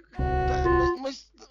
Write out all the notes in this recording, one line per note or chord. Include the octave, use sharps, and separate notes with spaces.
D1 C2 F#4
F4